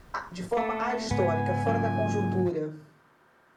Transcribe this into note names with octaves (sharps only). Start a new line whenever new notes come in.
A3 A4
G#2 C#3 G#3 B3 G#5
F#2 A#2